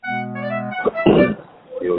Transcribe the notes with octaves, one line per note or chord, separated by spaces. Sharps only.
B2 G#3 B3 F#5
C#5
D5
E5
F#5
E5
D5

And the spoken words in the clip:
Yo,